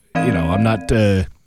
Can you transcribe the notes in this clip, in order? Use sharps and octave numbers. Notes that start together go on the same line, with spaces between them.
E3 C4 D5 F5 G#6 D#7